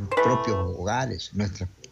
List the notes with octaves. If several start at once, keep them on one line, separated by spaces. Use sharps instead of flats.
C5
E3 A3 B4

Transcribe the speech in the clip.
propios hogares, nuestros